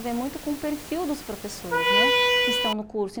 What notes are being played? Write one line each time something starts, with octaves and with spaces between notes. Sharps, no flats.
B4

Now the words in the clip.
ver muito com o perfil dos professores, né, que estão no curso.